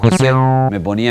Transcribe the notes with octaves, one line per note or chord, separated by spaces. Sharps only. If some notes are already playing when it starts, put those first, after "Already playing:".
A#2
F#3
C3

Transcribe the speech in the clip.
José me ponía